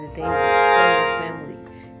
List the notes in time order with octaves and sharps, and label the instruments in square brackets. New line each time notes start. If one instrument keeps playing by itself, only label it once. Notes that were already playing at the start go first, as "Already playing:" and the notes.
[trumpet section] G#4 A#4 C5 F5